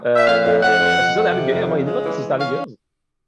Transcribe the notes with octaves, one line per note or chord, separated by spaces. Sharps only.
E5
F2 F5
F2
F2 F#5
F2
F2
F2
C3
F2
C#3
G#3
E3
E3
C#4 F5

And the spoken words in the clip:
Uh, jeg syns det er litt gøy. Jeg må innrømme at jeg syns det er litt gøy. altså.